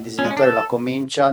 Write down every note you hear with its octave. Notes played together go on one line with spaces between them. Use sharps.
C#4
G#3
C#4
D4
A4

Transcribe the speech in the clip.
disegnatore la comincia,